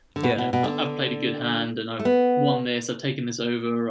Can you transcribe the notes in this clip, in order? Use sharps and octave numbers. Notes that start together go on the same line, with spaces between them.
D3
B2
B2
B2
D3
A3
B3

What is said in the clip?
Yeah. you know, I've played a good hand and I've won this, I've taken this over,